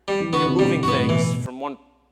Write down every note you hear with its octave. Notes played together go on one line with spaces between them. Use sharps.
G3
E3
D3 B3 F#4
C3
B2 G3
G2 B3 F#4
A2
B2 E3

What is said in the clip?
you're moving things from one